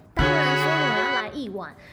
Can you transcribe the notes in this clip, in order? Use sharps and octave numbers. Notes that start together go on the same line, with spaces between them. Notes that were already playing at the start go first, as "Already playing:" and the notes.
D3 F#4 G#4 C#5 F#5 B5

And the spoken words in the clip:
当然说什么要来一碗，